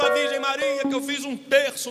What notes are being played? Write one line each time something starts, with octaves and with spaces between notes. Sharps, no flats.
B4 D5 F#5 C#6 F6 A#6
G#6
C#5
C#4